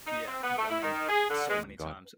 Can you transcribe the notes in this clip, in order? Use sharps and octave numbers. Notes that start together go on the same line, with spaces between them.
D#4
C4
B3
A3
E4
D#3
G#4
D3
G#3